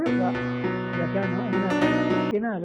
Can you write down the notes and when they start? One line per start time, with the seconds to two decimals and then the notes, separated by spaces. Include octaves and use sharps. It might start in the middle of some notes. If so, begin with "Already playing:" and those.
0.06 B2 B3
0.35 B2
0.64 F#3
0.93 B2
1.23 B2
1.53 F#3
1.70 D4
1.81 B2 D#4
2.10 F#3